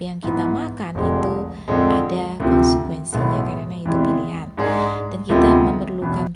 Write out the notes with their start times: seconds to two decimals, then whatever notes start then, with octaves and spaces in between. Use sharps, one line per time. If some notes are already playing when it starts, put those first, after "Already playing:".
0.23 G#2 E3 B3
0.95 F1 F2 D3 G#3
1.68 F2 D3 G#3
2.40 D2 C3 F3
3.13 B1 A2 G#3 B3
3.85 E2 C3 E3 G#3
4.57 G#2 G#3 D4 G#4
5.29 D2 C3 F3 G#3 B3
6.02 E2 B2 B3